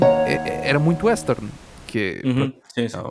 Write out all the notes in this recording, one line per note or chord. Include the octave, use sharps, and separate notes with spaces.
D#2 C#5 F#5 A#5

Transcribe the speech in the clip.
é- é- era muito western. Que é, Uhum, sim, sim.